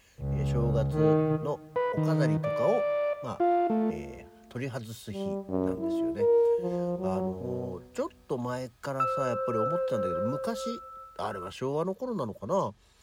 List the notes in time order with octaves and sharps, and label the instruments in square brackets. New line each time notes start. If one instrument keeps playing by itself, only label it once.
[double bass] C#2
D#3
[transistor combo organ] B4
D#3
D5
F4
A3
[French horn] G3
F#2
E4
A#4
F3
F#3
B2
[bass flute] C5 [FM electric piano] E6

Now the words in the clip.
え、正月のお飾りとかを、まあ、えー、取り外す日なんですよね。あのー、ちょっと前からさ、やっぱり思ってたんだけど、昔、あれは昭和の頃なのかな？